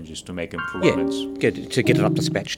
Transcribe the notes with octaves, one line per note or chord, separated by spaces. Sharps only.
C6 C#6 F6 G6
C#5 D5 A#5 C6 D6
C#4 G4
C#3 E3 F#3 D#4 E4 F#4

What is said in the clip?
just to make Yeah, improvements. get, to get it up to scratch.